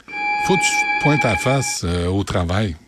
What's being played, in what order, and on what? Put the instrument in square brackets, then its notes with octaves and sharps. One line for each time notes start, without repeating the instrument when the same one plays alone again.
[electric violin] G#5 D7